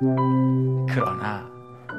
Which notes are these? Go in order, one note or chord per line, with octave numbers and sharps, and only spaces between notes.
C3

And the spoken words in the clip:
그러나